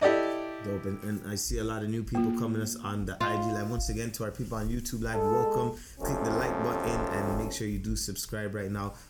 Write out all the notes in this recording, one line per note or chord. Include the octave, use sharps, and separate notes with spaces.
E4 G4 A4 D5 D#5
A#3 F4
F4
G#3 A4
G#1 F2 C3 C#4 A4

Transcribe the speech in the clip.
Dope, and, and I see a lot of new people coming us on the IG live. Once again, to our people on YouTube live, welcome. Click the like button and make sure you do subscribe right now.